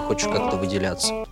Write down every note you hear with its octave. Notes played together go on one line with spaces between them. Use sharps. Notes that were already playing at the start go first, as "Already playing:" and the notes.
Already playing: D4
G#3
A3
B3
C#4
A3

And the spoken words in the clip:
хочешь как-то выделяться.